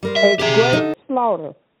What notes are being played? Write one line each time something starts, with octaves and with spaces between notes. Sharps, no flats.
G3 A#4 C5
E5
C3 G4 G#4 E5
D3 D#4 A4